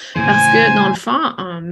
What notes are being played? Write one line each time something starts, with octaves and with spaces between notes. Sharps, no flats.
A2 C#3 E3 C5 G#5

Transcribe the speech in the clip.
Parce que dans le fond,